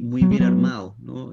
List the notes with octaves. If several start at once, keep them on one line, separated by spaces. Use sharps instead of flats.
F#3
G#3
F#3 B3